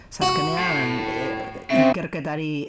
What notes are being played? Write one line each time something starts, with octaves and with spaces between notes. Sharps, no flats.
F#4
A2
C#3 C4 E5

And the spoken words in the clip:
zazkenean e, ikerketari